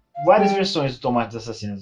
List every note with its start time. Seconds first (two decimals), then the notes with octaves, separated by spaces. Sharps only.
0.16 F5
0.27 F#5
0.38 G3 G5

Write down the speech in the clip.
várias versões do Tomates Assassinos.